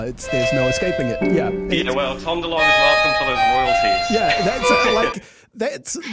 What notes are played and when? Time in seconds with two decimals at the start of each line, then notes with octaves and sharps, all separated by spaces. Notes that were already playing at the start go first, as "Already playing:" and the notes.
0.23 C5 E5
1.21 F#3 D4 G4 C#7
2.58 D#5 G#5
3.35 G5
3.65 F5
4.61 B4 D6